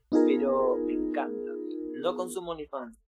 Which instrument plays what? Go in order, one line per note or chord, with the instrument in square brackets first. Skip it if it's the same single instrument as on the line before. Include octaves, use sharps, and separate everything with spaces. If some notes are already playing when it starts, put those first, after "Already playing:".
[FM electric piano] B3 D#4 F4 G#4 A#4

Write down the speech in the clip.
Pero me encanta. No consumo OnlyFans.